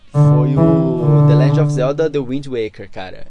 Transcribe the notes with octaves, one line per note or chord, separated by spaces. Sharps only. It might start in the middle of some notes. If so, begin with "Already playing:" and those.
D3
E3
D3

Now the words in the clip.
foi o The Legend of Zelda The Wind Waker, cara.